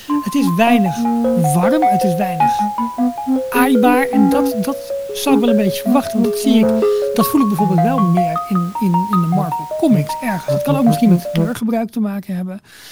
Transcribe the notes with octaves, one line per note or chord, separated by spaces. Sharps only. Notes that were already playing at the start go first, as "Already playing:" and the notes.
D4 C6
C6
C#4
C6
B3 F5
G#5
A#3
G#5
C5
F#5
C5
F#5
C5
F#5
A#3 G#5
G#3 G#5
A#3 B5
B3 F5
G#5
C4
C5
C4 G#4
B4
D4
B4
C#4 G5
B4
E5
C#5
C#5
G#4
C#4 G#4
C#5
C#5
B3 E5
E5
A#3
G#4
A3 E5
C5
G#4
C#5
C#6
C#6
E3 G#5
F5
C#6
F5
D#6
D#6
A#5
A#5
D#6
D#3 F#5
A#5
D#5
D3 D#5
A#5
A#5
C#3 D5
D3 D5
D#3 F5
F3 F5
D5
E3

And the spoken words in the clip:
het is weinig warm, het is weinig aaibaar. En dat, dat zou ik wel een beetje verwachten. Want dat zie ik, dat voel ik bijvoorbeeld wel meer in, in, in de Marvel Comics ergens. Dat kan ook misschien met kleurgebruik te maken hebben.